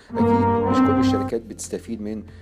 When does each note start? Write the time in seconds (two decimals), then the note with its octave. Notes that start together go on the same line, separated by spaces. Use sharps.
0.14 G2 A#3
0.67 C4